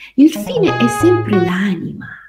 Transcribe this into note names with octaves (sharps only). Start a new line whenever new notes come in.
G#3
F#3
E3
B2 G#4
A2
F#4